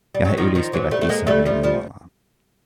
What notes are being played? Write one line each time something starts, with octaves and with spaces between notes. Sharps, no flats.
G3
F#3
D#3 F3
D#3 F3
E3 F#3
G3 A3
A3
G#3 A#3
G3 A3
F3 G3
F3 G3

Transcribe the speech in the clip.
ja he ylistivät Israelin Jumalaa.